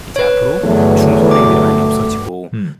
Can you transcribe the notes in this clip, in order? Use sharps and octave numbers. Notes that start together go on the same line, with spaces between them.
B4 C#5
E2 G2 D3 F#3 A3
D6